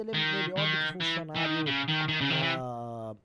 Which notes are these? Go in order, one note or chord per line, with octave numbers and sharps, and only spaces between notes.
D#3
D#3
E3
E3
D#3
C#3
D#3
D#3
C#3
D#3
E3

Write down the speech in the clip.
ele é melhor do que o funcionário ah,